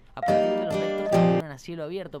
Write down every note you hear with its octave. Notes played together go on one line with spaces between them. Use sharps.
F5
G3 A#3 D#4 D#5
G3 A#3 D4
D#5
A#2 F3 C4 G4 D5